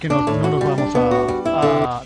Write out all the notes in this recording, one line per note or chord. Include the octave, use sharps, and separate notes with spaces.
D4
A2
F#4
G3
D4
B3
F#4
G3
E4
D3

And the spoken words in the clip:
que nos- no nos vamos a, a-